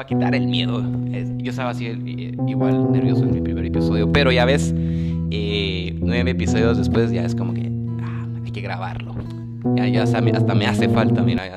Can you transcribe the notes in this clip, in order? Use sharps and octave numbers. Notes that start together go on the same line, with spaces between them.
B2 B3
C3 C4
C3 C4
B2 B3
A#2 A#3
E2 E3
E2 E3
F2 F3
B2 B3
A#2 A#3
B2 B3
A#2 A#3
A2 A3
G#2 G#3
A#2 A#3
B2 B3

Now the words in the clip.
a quitar el miedo. yo estaba así igual nervioso en mi primer episodio, pero ya ves, nueve episodios después ya es como que que grabarlo. Ya, ya hasta me hace falta, mira,